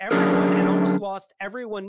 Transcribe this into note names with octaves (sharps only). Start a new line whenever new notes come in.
D3 F#3 C#4 D4 G#4 A#4